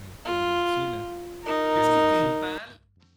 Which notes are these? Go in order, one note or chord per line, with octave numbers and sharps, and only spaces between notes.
F4
D#4 A#4